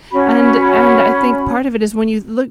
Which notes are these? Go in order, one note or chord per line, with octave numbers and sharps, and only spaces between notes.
C#4 F#4 B5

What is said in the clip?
And and I think part of it is when you look